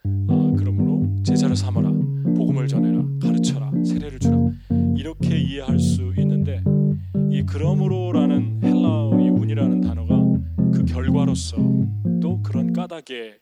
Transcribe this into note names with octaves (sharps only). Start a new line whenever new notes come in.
G2
D#3 G3 B3
G2
D#3 G3 B3
G2
D#3 G3 B3
G2
D#3 G3 B3
C#3
F3 A#3 D4
C#3
F3 A#3 D4
C#3
F3 A#3 D4
C#3
F3 A#3 D4
G1
F#2 C#3 F3 A#3
G1
F#2 C#3 F3 A#3
G1
F#2 C#3 F3 A#3
G1
F#2 C#3 F3 A#3
F#2
D3 G3
F#2
D3 G3
F#2
D3 G3
F#2
D3 G3
A2
F#3 B3 D4
A2
F#3 B3 D4
A2
F#3 B3 D4
A2
F#3 B3 D4
E2
C3 F3 G#3 C4
E2
C3 F3 G#3 C4
E2
C3 F3 G#3 C4
E2
C3 F3 G#3 C4
G#2
F3 A#3
G#2
F3 A#3